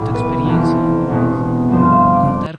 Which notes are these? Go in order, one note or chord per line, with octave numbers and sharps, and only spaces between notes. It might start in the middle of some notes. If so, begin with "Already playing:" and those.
Already playing: B1 A2 E3
B4
F1 F2 C3 E3
E1 E2 B2
G1 F2 C3 F3 C5
F5
E5
D5
D5